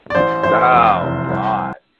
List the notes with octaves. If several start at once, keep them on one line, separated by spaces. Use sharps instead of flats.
D5
A1 C5
A2 E3 C5
F1
E2 C3
C2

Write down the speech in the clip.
Oh God,